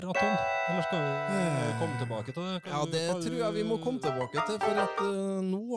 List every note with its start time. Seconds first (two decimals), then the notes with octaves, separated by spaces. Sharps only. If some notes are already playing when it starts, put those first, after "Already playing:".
0.15 B4 C#5 E5 F#5 G5 G6 B6 E7
4.03 G4 E5
4.21 B5
4.36 E5 F5 A#5 D6 D#6
4.61 G4 A4 E5
4.77 G4 A#4 C5 D5 D#5 G5
4.97 A#4 D6 D#6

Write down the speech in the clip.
maraton, eller skal vi komme tilbake til det? Kan Ja, det du, tror jeg vi må komme tilbake til, for at uh, nå